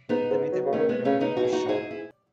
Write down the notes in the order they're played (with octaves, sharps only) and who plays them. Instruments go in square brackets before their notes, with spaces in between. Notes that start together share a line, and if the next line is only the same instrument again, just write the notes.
[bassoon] G#2 [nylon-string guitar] B3 D#4
[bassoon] G#2
F#3
C#3
[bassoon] D#3 [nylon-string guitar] A3 C#4
[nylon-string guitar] G#3 B3
[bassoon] C#3 [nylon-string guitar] A3 C#4
[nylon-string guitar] B3 D#4
[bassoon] B2 [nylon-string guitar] F#4
[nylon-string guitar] G#4
D#4 F#4
[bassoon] G#2 [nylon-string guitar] E4 G#4
[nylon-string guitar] E4